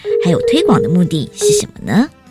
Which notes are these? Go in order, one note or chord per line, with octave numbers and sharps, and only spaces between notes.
G#4
A#4
B4
A#4
G#4
A#4
G#4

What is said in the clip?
还有推广的目的是什么呢？